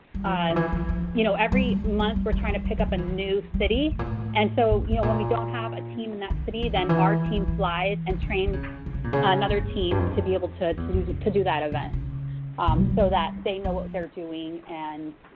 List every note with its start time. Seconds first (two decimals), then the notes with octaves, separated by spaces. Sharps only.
0.14 G3
0.25 F3
0.50 D3
0.56 E3
0.73 F3
0.89 F3
1.52 G3
1.69 G3
1.84 G3
2.00 G3
2.16 G3
2.32 G3
2.48 G3
2.65 G3
2.79 G3
2.89 F3
2.98 E3
3.08 F3
3.54 G3
3.65 G3
3.75 E3
3.91 A2
3.99 A#2
4.06 A2
4.71 A2
4.82 F2
4.92 A2
5.03 A#2
6.30 D3
6.62 E3
6.76 D3
6.89 E3
7.26 F3
7.36 F3
7.48 E3
8.10 E3
8.22 D3
8.47 D3
8.53 C#3
8.86 D3
8.94 C#3
9.04 A#2
9.13 C#3
9.49 A2
9.59 G2
9.70 E2
9.81 F2
9.91 G2
9.99 F2
10.13 F2
10.71 F2
10.77 E2
10.93 F2
11.09 C#3
11.72 C#3
11.83 D3
11.93 C#3
12.68 A#2
12.78 G3
12.90 F3
13.00 G3
13.65 F3